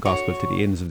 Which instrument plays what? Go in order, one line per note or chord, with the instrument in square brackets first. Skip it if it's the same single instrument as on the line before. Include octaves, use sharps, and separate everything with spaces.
[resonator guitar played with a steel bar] F#4 C#5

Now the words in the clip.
gospel to the ends of